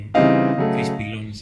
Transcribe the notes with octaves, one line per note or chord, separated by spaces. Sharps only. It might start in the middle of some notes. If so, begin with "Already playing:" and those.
C#3 E3 G3 C4 D#4 D#5 F5
C#3 F#3 A3